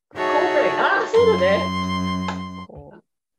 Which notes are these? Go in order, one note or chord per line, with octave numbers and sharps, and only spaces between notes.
D#4 F#4 G#4 C#5 E5 A5
F#2 C6